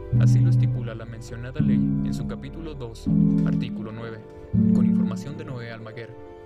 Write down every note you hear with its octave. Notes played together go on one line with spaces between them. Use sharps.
B2 G#3 C#4
D3 G#3 C#4
E3 G#3 C#4
A2 F#3 A3